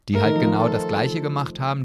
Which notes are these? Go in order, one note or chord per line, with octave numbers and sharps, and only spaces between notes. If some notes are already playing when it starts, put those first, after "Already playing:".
A3 A#4
D#3 D#4
F3 F4
F3 F4
A4